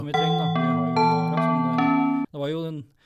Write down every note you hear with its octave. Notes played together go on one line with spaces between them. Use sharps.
E3 F#5
B3
E3 A5
B3
C#4